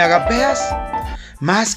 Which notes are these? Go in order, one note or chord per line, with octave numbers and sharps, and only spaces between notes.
G5
E5
E5
D5
E5
G5
A5
A5